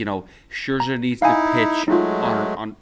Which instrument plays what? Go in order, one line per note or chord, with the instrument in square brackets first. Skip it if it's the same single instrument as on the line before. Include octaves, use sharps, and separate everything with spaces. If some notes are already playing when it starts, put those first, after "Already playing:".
[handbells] A#5
[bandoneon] D#4 E4 [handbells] F5 G#5
[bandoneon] F#3 G#3 A3 [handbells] D#4 F4